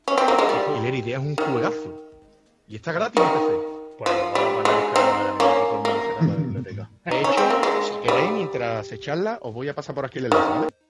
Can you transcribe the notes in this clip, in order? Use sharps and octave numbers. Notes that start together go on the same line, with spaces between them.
C#4
C4
A#3
G#3
G3
D#3
D#3
F3
G3
G#3
C4 D#4
A#3 C#4
A#3
D#4
C#4
C4
A#3
G#3
G3
D#3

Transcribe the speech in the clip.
Killer is Dead es un juegazo. Y está gratis en PC. Pues nos vamos a poner a descargar ahora mismo. Aquí todo el mundo sacando la biblioteca. De hecho, si queréis, mientras echarla, os voy a pasar por aquí el enlace, ¿vale?